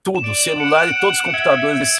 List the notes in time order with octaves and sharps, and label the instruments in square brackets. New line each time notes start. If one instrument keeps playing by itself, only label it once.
[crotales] E7
[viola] D5 [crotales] D7
[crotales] F#7
[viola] F#5 [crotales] C#7
[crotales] D7
E7
D7
E7
F#7
C#7
[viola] E5 [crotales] G#6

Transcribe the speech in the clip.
tudo, celular e todos os computadores desses